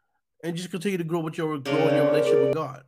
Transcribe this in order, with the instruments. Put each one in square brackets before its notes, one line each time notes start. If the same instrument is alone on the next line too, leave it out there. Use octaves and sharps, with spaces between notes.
[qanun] C#3 D4 A#4
[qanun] C4 [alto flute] A#4
[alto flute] G#4 [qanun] D5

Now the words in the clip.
and just continue to grow with your grow in your relationship with God.